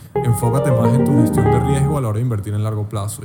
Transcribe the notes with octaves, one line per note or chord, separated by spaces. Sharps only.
C2 C3 F3 G#4
A#4
D5
G2 F3 A#3 C5
A#4
G4
D4
D#4
D#2 D3 F3 G#3
G4
G#4